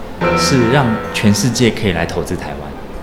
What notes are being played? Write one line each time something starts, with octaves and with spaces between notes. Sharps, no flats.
E2 F3 C5 E6 D7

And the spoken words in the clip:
是让全世界可以来投资台湾，